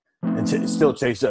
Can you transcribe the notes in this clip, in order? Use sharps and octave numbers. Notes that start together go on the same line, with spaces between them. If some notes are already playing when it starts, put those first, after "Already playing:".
F3 G3 A3 B3 C4 D#4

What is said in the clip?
and ch- still chased.